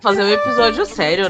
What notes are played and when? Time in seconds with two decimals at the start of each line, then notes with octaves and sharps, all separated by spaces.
0.08 G4
0.15 G5
0.23 A5
0.30 D5